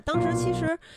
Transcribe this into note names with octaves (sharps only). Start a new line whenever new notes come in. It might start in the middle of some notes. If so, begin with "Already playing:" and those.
B1 A#2 F#3 F4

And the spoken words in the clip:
当时其实